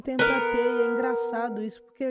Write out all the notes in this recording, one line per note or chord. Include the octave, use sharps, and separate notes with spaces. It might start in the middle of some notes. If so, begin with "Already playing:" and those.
B3 A#4